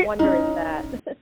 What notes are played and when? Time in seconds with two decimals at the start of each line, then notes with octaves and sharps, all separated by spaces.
0.19 C#4 D#4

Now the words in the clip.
of wondering that,